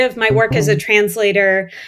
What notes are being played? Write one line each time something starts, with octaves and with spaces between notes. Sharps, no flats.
C3
C3
E3
D3